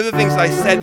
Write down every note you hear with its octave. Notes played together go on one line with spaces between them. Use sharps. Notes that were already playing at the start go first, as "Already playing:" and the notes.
D3 F#4
F3 A3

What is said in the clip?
of the things I said